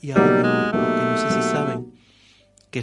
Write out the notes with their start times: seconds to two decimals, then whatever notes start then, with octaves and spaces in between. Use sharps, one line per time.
0.15 B2 F#3 G3 A#3 D#4 G4
0.44 G#3
0.72 B2 F#3 A3 A#3 D#4 G4
1.29 B2 F#3 A#3 D#4 G4